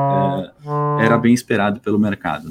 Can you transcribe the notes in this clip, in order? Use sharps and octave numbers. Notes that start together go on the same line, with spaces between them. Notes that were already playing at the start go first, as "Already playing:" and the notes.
Already playing: C#3
D3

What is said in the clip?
É, era bem esperado pelo mercado.